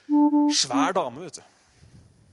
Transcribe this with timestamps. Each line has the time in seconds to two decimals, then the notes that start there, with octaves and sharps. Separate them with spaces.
0.09 D4
0.31 D4
0.72 C#4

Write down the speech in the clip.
svær dame. vet du.